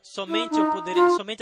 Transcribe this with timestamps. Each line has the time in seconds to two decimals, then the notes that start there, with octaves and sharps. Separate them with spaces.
0.27 E4
0.50 D#4
0.94 F4